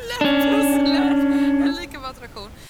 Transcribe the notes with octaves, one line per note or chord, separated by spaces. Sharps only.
C#4 D4